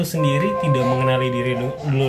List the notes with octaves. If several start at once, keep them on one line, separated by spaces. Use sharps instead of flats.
C5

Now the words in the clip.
sendiri tidak mengenali diri lu, lu